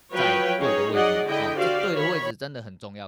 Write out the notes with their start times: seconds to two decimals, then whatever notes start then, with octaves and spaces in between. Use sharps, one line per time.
0.11 F3 F#3 B4 C#5 F5 G5
0.59 C#4 D#4 G#4 C#5
0.94 F#3 G#4 D5 D#5 F#5
1.26 D3 E4 D#5 G5
1.57 F#4 G4 C5 D5 F5
1.92 D#3 C#5 B5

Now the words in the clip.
在对的位置哦，这对的位置真的很重要。